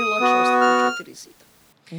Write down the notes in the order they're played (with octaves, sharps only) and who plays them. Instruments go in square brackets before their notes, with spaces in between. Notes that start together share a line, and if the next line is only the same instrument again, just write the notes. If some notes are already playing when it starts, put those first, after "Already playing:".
Already playing: [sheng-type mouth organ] D#6
B3 F#4
F6